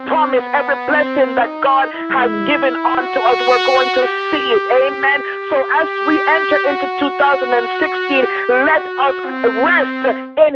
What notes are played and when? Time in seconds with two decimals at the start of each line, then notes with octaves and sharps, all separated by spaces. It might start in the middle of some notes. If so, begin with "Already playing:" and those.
Already playing: C4
0.36 B3
0.89 C4
1.41 D#4
1.93 E4
2.98 F#4
4.02 G4
5.07 G4
6.64 F#4
8.21 G4
8.73 F#4
9.25 C4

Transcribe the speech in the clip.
promise, every blessing that God has given unto us. We're going to see it. Amen. So as we enter into 2016, let us rest in